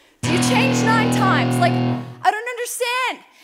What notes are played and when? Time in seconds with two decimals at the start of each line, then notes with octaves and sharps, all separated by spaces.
0.24 B2 E3